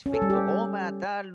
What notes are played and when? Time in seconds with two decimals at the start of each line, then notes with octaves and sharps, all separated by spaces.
0.06 C#4
0.14 A4
0.22 G3
0.30 G4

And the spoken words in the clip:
efecto goma, tal.